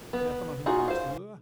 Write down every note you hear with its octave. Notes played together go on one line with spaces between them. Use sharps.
B3
D#4 F4 F#4 G#4
C5 F5